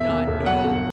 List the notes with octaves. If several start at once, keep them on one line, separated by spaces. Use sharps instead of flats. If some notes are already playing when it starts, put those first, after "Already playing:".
Already playing: E1 E5
D#2
E1
F#3 F#5
G1